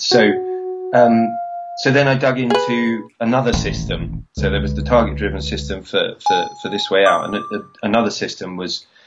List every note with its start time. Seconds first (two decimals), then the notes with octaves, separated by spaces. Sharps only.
0.12 F#4
0.96 F5
2.50 G#4 B4
3.53 D#1 A1
4.37 C#2 D3 G#3 B4
6.26 G#5
7.06 D6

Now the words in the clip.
So, um, so then I dug into another system. So there was the target-driven system for, for, for This Way Out, and a, a, another system was